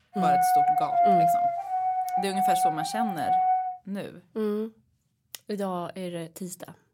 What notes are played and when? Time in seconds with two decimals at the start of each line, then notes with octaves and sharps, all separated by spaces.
0.14 F#5
0.90 F5
1.57 G5
1.65 F#5
2.03 F#5
2.16 G5
2.29 F#5
2.74 F#5
2.79 G5
2.92 F#5
3.05 G5
3.17 F#5